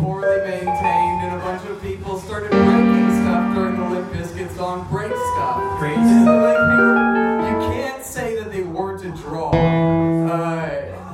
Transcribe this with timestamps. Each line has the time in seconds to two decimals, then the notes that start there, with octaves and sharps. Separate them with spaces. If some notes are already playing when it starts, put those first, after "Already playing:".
0.23 D5
0.67 G#5
0.84 A5
2.52 G3 A#3 C#4 G4
5.10 B4
5.58 G4
5.95 A#3
6.26 D#5
6.55 F6
6.78 G4
6.96 G#5
7.15 A4
7.39 E4
9.53 E3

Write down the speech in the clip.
poorly maintained, and a bunch of people started breaking stuff during the Limp Bizkit song "Break Stuff." Great So like they were, you can't say that they weren't a draw, uh,